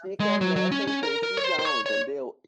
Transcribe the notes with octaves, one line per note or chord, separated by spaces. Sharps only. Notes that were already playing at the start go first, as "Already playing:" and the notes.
G#3
F#3
F#3
C#4
C#4
A#4
A#4
C#5
C5
C5
C#5
C#5